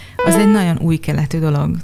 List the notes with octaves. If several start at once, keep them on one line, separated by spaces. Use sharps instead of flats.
B4
E4
A4